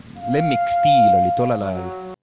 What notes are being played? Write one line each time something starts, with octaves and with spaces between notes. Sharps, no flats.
F5
F#3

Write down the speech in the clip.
lemmikstiil oli tollel ajal